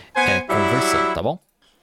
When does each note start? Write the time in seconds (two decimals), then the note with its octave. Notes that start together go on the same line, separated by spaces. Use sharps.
0.16 B3 C5 G#5
0.49 F#3 G3 E4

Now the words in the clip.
é, conversando, tá bom?